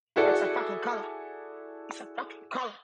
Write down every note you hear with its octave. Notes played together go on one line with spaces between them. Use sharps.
E4 F#4 G#4 A4 D5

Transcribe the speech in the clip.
It's a fucking color. It's a fucking color.